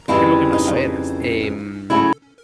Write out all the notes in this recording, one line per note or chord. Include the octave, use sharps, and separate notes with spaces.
F2 C#3 E3 G3 E4
D#4
C#3 F#3 A3 E4